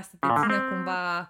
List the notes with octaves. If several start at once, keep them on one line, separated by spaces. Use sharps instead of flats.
C#3
A#2
D3
A#3
C4